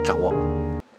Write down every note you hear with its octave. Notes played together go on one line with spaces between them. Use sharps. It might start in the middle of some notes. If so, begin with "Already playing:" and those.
Already playing: D#2 D3 A#4
D#2 D3 G#4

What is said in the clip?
掌握